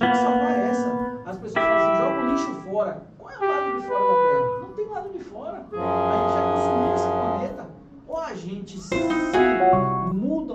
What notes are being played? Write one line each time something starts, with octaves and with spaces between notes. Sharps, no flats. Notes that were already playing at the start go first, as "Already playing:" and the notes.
A#3 B3
E4 G4 E5
G4
B4
F#2 F3 G#4
C4 E4 F4 C5
D#4
F#4 G#4 E5 F5
F4 C#5 F#5
C3 G3 C#6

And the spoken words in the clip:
tem que salvar essa. As pessoas falam assim, joga o lixo fora. Qual é o lado de fora da terra? Não tem lado de fora. A gente já consumiu esse planeta. Ou a gente se muda